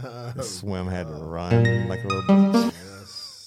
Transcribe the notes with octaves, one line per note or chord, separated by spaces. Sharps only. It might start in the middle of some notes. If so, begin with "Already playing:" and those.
A#2
A#6
D#6
G3
A#3